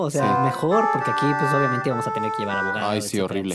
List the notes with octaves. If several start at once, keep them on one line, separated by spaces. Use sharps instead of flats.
B3 F4 C5
B5
G#4 A4 D5
D4 G4 A5
A4
G4 B4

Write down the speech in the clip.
O sea, Sí. mejor, porque aquí pues obviamente vamos a tener que llevar abogados, Ay, sí, etcétera, horrible.